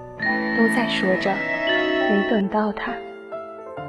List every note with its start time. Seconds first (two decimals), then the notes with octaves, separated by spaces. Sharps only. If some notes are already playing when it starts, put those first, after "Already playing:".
0.20 E3 A3 C#4 A6 A#6
1.14 E3 C#4 D#4 E5
1.67 F#4 A6 F#7